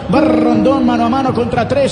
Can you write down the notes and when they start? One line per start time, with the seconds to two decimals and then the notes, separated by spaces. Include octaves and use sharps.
0.15 D#4